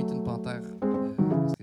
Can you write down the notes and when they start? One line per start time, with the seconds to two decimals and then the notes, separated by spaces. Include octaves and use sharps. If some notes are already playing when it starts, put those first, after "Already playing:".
Already playing: F#3 A3
0.82 G#3 C4
0.94 G#3 C4
1.18 D#3 F#3
1.31 C#3 E3